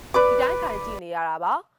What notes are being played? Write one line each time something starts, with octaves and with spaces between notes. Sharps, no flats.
B4 D5 D6